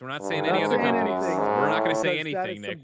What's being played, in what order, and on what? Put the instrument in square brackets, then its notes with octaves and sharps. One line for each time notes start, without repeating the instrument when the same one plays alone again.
[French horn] G2
G#2
F#2
F#2
G#2
A2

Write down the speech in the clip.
We're not saying we're any not other saying companies. anything We're not going to say anything, is some Nick.